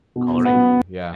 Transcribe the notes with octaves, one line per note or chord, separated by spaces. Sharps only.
B2
B2
B3
F#3